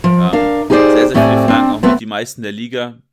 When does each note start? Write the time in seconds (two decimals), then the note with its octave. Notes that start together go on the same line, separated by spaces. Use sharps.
0.04 F3
0.33 D4 A#4 F5
0.70 D#4 G4 G#4 A#4 C5 D5
1.14 A2 A3 C4 G4 D5 G#5
1.48 C4 D4
1.83 A3 B3 C4